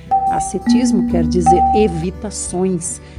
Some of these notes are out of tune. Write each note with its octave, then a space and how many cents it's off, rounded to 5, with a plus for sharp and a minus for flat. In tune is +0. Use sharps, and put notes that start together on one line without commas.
G5 -15
A#3 +40
G5 -15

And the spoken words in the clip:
Ascetismo quer dizer evitações.